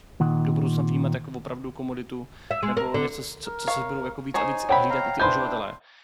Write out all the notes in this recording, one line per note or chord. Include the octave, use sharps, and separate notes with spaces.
A#2 D#3 F#5
E5
G#3
A#4
D3
A#4
C#5 F5
D#4 G#4 C5 C#5 G#5
D#3 C4 C#5 F#5 G5 B5
F5 A#5
D4 E4 B4 C5 G5 G#5 C6 G6